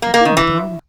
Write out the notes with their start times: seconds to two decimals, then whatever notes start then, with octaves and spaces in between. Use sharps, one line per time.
0.02 A#3
0.14 A#3
0.25 D#3
0.37 E3